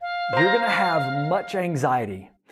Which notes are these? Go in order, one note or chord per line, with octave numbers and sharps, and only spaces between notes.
F5
C5 A#5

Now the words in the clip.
you're going to have much anxiety